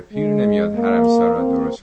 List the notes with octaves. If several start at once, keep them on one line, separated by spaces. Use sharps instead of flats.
G#3
A#3
C4